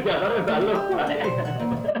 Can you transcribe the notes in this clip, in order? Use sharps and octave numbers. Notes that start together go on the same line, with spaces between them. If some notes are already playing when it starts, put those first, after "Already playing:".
G#2
A3
D3
G4
D2
D4
C5
F#5
A#2
G#2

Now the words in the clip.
Jalannya balok.